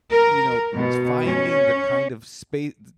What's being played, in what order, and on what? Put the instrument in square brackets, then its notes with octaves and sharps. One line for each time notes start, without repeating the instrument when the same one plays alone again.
[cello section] A#4
B2
C#4